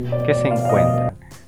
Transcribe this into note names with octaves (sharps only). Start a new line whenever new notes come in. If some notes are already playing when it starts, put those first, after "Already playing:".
Already playing: B2
D5
D5
F5
F5
B2 D#5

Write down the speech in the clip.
que se encuentran,